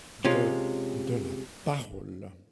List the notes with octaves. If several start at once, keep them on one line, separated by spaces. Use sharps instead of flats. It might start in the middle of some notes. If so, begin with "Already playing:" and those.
C3 G#3 C#4 F4